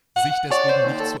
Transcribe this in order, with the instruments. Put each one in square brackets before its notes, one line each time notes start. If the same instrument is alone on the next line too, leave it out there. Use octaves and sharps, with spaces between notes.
[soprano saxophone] F#5
[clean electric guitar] C#5 [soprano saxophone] D5
[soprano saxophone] C5
[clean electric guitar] D#2
[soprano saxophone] A4